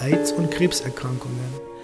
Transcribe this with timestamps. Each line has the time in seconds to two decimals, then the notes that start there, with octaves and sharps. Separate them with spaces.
0.12 D4 G#4 A4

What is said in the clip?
AIDS- und Krebserkrankungen,